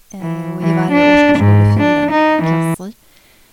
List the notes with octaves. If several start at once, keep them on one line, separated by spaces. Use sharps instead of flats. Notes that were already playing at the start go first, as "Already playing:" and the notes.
E3
E3
D4
G#2
D4
D#4
E3